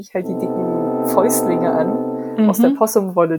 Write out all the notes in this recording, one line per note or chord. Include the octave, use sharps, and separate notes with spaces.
C3 B3 C4 D#4 A4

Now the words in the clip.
ich halt die dicken Fäustlinge an mhm. aus der mhm. Possumwolle,